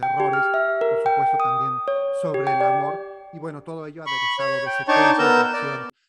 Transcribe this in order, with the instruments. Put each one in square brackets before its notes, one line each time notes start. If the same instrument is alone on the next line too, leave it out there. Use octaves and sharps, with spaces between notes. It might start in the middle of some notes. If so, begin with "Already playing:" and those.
[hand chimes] G5
G4
F6
E5
A#4
G5
D#6
C#5
G4
G5
D5
[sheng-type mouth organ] B5 C#6
C#5
G5
D4 D#4 C#5 G5 A5 C#6
B3 A#4 E6 G6
D5